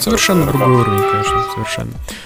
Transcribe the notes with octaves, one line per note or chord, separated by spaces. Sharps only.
D#6
E4 E6
G4 C6
D#6
G4
E6
D#6
B5
E5